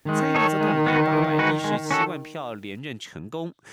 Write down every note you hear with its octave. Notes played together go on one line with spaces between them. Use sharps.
D#3 G#3
D#4 A4 C#5
G#3
B3 F#4 B4
E3
G#3 D#4 F#4 B4
G#3
C#4 F#4 A4